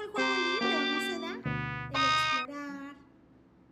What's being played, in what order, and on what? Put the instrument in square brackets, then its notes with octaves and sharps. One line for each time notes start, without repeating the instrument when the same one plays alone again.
[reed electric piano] C4 G4 A#5 [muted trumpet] C5 [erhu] D6
[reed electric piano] A#3 C#4 F#4 [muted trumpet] G4
[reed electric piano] D2 B2 [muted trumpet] B3
[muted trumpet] D#4 [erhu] D#6